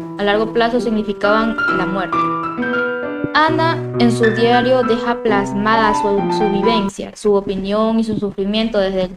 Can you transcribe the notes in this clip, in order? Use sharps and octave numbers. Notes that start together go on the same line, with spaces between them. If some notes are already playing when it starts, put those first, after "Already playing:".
Already playing: E3
E3
G3
D4 F6
F6
E3 E6
E3 D6
E6
B3 G6
F6
D4
B2
B2
A6
B3
G6
B3 E6
C3
D4 A5
B5
A5
F3 G5
A5
G5
G3 B5